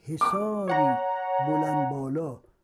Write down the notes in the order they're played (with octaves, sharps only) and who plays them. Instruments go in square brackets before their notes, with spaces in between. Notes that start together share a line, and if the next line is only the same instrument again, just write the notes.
[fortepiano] D6
[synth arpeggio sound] C#5 F#5 A#5